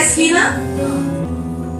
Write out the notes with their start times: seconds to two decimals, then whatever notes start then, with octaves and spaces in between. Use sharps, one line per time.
0.17 C#4
0.37 C3
0.57 C3
0.77 C#4
0.96 E3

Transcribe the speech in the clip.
esquina?